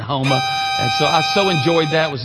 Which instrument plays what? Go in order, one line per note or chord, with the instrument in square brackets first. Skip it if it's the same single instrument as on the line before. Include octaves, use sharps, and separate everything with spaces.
[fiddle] G5 D#6